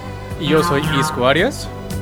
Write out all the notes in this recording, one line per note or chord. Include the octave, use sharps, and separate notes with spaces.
F3
D#3